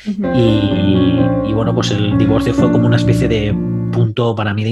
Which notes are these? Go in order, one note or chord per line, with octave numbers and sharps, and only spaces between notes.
C2 C4
D4
A#2 F3 D4
C#4
C2 C4
A#2 F3
C2 C#4
A#2 F3 D4
C2
A#2 F3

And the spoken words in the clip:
y, y, bueno, pues el divorcio fue como una especie de punto para mí de